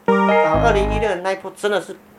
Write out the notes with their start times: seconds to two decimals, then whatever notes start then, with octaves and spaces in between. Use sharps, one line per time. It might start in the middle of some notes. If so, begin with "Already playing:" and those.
0.08 G3 A#4 D6
0.29 D#5 G#5 C7
0.54 G#1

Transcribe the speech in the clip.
啊，二零一六年那一波真的是